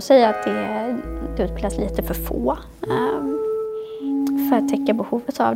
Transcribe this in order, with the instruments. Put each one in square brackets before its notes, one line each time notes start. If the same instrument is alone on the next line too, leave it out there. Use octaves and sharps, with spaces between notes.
[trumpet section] G#4 C5 D#5 F#5
[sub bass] A1 [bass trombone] E3
[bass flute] A4
C#4